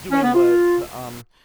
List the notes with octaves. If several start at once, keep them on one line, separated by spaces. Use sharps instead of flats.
C#4
B3
F4